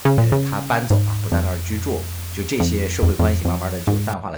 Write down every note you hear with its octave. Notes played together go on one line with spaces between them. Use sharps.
C#3
A#2
C#3
G#2
F2
F2
F2
F2
F2
G#2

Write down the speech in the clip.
呃他搬走嘛，不在那儿居住，就这些社会关系慢慢的就淡化了。